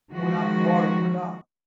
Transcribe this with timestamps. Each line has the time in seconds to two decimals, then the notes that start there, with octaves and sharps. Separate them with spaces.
0.11 D#3 F3 G#3 F#4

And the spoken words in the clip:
una fórmula